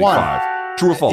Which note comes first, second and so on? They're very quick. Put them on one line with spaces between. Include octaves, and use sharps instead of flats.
F5 G4 F#4 A4